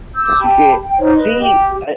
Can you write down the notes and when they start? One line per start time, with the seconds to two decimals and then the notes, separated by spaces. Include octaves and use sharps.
0.15 D6 E6 G6
0.40 G4 G5 A5 B5
0.82 G5
0.98 D#4 C5 C#5
1.16 B4 D#5
1.39 G4